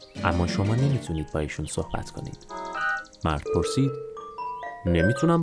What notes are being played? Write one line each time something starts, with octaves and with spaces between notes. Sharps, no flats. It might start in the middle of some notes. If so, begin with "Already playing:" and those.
F#2 B2 G#3 B3 D4
G2 A3 A#3 C4 C#5
D3 F#3 A3 A#3 E4 F4
G#3 A#3 B3 C#4 G4 A#4
F2 A#2 A3 C5 C#5 A#5
D2 D3 A3
F#3 E4 G#4
D#5 G5 E6 F#6
A4
A#4
A#4
D6
B5
F5
C5
C#5
D#6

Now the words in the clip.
اما شما نمی‌تونید با ایشون صحبت کنید. مرد پرسید نمی‌تونم